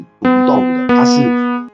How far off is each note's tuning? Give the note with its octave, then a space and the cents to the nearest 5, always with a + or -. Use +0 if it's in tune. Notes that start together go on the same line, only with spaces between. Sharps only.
B3 +45
B3 -25